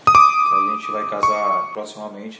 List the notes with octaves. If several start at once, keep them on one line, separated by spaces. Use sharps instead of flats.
D#6
D6
C#6